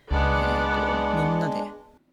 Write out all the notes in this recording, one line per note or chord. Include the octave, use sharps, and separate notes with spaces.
C#2 G#3 B3 D4 D5 F#5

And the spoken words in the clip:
えっ、ー、と、みんなで